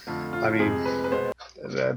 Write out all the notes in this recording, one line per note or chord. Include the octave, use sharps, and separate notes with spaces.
F2 D3 A3 F4
F4
F2 C3 G#3 C4 G#4
B4
B4
B2 G#3 B3 C5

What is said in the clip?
I mean, that,